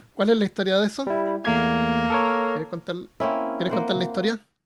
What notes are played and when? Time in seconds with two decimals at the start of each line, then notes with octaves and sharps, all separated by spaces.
1.07 G3 E4
1.45 E2 A3 A#3 G#6
2.10 A4 A#4 C#5
3.20 A#3 C4 C#4 E4
3.69 A#3 C5 F#5